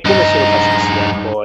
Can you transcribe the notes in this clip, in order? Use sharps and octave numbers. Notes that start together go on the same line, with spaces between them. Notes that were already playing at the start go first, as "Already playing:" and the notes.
G2 D#4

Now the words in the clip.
come se lo facessi. Ecco.